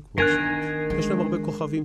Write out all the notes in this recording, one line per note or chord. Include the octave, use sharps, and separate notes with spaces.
D#3 B3 D4 A#4 G#5 F#6 C7
G#3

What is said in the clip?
כמו השמש. יש להם הרבה כוכבים